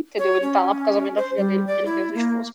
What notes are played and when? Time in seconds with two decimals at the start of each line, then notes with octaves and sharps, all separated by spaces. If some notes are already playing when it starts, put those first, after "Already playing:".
0.19 C#5
0.43 C#4
1.17 C5
1.37 G3
1.67 D5
1.86 E4
2.15 A#3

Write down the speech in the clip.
entendeu? Ele tá lá pro casamento da filha dele porque ele fez o esforço